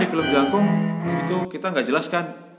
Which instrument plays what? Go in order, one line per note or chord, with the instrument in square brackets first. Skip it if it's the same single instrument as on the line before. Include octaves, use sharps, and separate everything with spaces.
[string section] F2 C3 G5 F#6
E3 G#3
G#2 C#3 E3 F3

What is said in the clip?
di film Jangkung itu kita nggak jelas kan